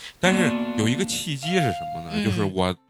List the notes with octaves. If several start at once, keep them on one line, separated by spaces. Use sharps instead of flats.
A#3 B3 D4 F4 F#4 A4
F5